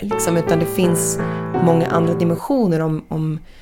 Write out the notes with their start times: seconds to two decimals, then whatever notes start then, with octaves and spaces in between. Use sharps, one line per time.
0.11 A2 F#3 A4
0.46 A2 G3 G4
0.83 A2 E3 G3
1.19 A2 E3 G3
1.54 C3 G3 F#4
1.91 A2 G3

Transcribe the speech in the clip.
Liksom, utan det finns många andra dimensioner om, om